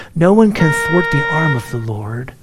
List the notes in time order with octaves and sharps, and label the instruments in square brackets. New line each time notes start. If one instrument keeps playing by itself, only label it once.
[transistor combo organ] A#4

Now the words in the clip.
No one can thwart the arm of the Lord.